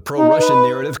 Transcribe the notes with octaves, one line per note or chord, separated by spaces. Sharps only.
D#4
D#4
B4